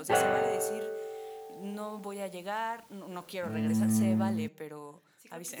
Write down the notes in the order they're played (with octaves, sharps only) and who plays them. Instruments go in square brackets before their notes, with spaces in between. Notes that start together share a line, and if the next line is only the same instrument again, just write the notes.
[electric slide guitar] G4 A4 C#5 D#5 F#5
[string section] A2